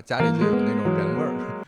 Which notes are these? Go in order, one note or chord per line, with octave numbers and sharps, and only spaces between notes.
E3 A#3
G#3
B3
E3 F#3
B3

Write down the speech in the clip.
家里就有那种人味儿。